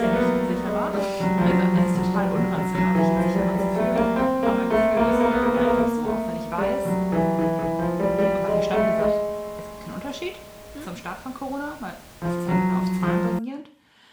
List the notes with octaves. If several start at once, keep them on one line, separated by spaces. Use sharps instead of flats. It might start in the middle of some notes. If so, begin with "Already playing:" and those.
Already playing: F#3 G3 A3 A#3
B3
G#3
G3
F#3
F3
F#3
F3
F#3
G3
F#3
F#3
F#3
E3
F3
G3
G3
A3
A#3
C4
A#3
A3
A#3
B3
A#3
B3
A#3
B3
A#3
A#3
A3
G3
F#3
E3
E3
E3
F3
G3
G3
G#3
A3
G#3
F3
F#3
F3